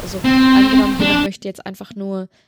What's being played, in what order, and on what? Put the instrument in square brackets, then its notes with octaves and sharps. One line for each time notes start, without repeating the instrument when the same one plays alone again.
[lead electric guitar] C4
D4